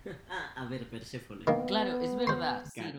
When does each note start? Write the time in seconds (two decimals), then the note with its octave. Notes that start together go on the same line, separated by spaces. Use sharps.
1.47 D#3 A#3 B3
2.27 C5 C6